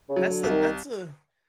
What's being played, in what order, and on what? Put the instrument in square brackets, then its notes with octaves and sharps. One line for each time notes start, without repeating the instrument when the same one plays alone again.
[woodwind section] C#3
[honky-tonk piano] F#3
[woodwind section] D3
[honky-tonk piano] C2
[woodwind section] D#3